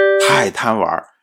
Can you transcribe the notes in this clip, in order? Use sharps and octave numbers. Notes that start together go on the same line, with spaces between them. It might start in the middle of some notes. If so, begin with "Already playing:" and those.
Already playing: G4 D5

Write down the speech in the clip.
太贪玩，